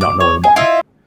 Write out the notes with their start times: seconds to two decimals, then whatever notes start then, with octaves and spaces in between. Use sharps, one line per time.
0.01 D6
0.20 C#5
0.44 G#4
0.56 E4 F4 D#5 E5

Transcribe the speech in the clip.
not knowing why.